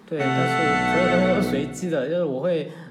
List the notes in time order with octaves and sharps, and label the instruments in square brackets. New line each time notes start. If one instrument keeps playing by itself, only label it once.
[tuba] C3 [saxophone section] A3 A4 F#5
[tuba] B1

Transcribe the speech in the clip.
对，但是所有东西都是随机的，就是我会